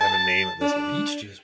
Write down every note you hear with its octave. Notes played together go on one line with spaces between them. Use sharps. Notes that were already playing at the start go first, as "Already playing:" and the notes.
A5
D4